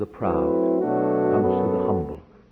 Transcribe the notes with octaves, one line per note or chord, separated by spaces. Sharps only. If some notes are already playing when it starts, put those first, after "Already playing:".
F#3 A3 C4 E4 B4
B2 F#3 A3 D4 F#4
F#2 F#3 B3 F#4 A4